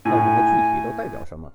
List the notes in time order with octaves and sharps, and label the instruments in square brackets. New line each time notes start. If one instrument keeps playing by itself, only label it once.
[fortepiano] A2 [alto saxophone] G#5